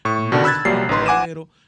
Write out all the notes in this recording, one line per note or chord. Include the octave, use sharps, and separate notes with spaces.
A2 C#6
B2 D3 D#3 D4 F#4
B5 E6 F#6 G#6 A6
A#1 A#2 F#3 G3 C7
A1 D#4 B4 C6
F#5 G#5 D6 D#7 E7